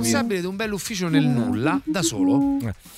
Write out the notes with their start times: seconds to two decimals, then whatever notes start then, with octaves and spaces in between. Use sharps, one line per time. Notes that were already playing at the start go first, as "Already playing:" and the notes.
Already playing: A#3
1.12 C#4
1.22 B3
1.33 A#3
1.44 B3
1.63 D#4
1.72 C#4
1.87 D#4
2.02 E4
2.16 C#4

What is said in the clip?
responsabile di un bell'ufficio nel nulla, da solo. Eh.